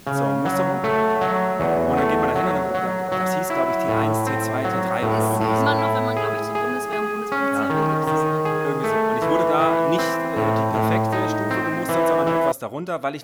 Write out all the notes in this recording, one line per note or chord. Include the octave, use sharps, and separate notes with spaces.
C#3
F#3
A3
F#3
E2
A3
F#3
F#3
F#3
E4
A2
C4
F#3
A2
A2
E4
G#4
G#4
G#4
C#4
D#3
D#3
G#4
A3
E3
E3
C4
A2
A2
D#4
C4
E3
E3